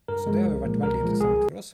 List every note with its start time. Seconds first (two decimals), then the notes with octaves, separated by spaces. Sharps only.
0.08 G2 A#4
0.27 F3 G#3
0.46 C2
0.65 A#2 F3 G#3
0.83 C2 A#4
1.02 A#2 F3 G#3
1.20 C2 G#4